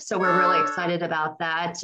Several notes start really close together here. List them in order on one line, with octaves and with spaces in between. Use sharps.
C#5 A4 D4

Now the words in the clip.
So we're really excited about that.